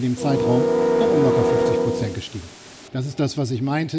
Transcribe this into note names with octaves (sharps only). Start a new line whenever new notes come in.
F#2 E3 B3 A#4